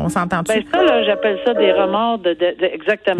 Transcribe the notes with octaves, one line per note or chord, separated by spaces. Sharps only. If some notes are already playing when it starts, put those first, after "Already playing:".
D4
D4 A#4 C#5 D#5 C#6
D4 E4 A#4 C#5 D#5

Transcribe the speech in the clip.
On s'entend Ben ça, là, j'appelle ça des remords de, de, exactement.